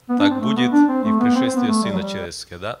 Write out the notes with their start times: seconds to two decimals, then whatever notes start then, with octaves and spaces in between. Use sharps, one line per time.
0.09 B3
0.20 D4
0.30 C4
0.41 A3
0.56 B3
0.72 D4
0.88 C4
1.04 A3
1.20 B3
1.35 C4
1.46 C4
1.56 B3
1.67 A3
1.83 G3
1.93 F#3
1.99 G3